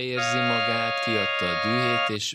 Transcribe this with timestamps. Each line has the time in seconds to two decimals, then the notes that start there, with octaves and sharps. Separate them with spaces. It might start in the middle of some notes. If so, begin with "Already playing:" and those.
0.16 C#5 D#5 F5 F6